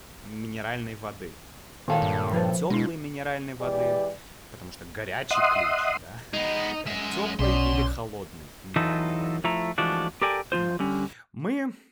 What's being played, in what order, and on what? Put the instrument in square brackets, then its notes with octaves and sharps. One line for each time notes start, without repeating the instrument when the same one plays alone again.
[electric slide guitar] A#2 A4 [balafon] D#3 F5 G5
[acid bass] G2
[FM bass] F3 [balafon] B4 C5
[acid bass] B2 [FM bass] G#3 [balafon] D4 E4
[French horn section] E3 G#3 G4 D5
[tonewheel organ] D#5 E5 F#5 C6 D#6
[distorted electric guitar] G#3 B3 [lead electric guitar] D#4
[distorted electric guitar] F#2 E5 [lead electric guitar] G#3
[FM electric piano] B1 D5 [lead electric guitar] B2 [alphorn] C#4 [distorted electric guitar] C6
[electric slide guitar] E3 F#3 D#4 F4 A4 B4
F3 A3 E4 A#5
E3 F3 G#3 A3 D4 F#4
G4 A4 A#4 D5 G5 G#5
F3 B3 F4 C5
D3 G3 C#4